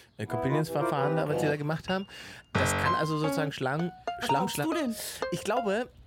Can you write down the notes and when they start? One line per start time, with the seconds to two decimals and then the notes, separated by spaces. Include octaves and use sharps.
0.28 B3 E4
0.48 D#3 E3 A#3 D#4 F4 B4
0.64 C3 E3
0.79 E4 F4 A#4 C5 D5
0.97 E3 C4 G4 B4
1.25 G2 B2 D3 E3 F3
1.88 F7
2.55 F#1
2.86 C6
3.24 C#4
3.79 F#5
4.07 F5
4.29 A#5
4.72 D#5
5.22 C5
5.57 F5